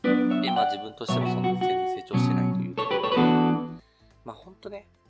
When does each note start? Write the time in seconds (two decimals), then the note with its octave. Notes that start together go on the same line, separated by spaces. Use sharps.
0.04 F#3 B3 D4 B4 D5
0.30 C#5 E5
0.48 G5
0.56 D5 F#5
1.09 B2 F#3 B3 C#5 E5
1.21 G4
1.25 F#4
1.44 F#4
1.61 F#4
2.13 B2 F#3 C#4
2.78 A4 C#5
2.91 G4 B4
3.04 A4 C#5
3.12 B4
3.16 E3 B3 D4 F#4 A4